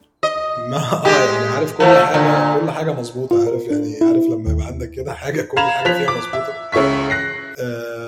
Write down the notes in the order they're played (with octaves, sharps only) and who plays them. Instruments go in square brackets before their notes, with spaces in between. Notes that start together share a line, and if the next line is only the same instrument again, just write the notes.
[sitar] D#5
G#3 G4
F3 A3 A#3
A#2 D3
[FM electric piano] F4
A#4
D4
E4
D#2
[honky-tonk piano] F5 A#5 B5 G#6 E7 F7
F3 F#6 B6 F7
D6
E5
C#2 C#3 E5 C#6 B6
F#6 A#6 C7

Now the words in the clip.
ما آه يعني عارف كل حاجة كل حاجة مظبوطة. عارف يعني عارف لما يبقى عندك كده حاجة كل حاجة فيها مظبوطة.